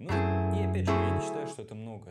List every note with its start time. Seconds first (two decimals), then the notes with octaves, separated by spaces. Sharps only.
0.09 F#2 F#3 A3 C4 E4 G#4
0.87 F#3 A3 C4 E4 G#4